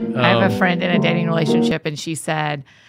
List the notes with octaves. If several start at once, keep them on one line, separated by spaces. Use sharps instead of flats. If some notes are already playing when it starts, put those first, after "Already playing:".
Already playing: A2 F3 A#3 D4
G3 B3 D4
D3 F#3 A3
A#2 F#3 A#3 D#4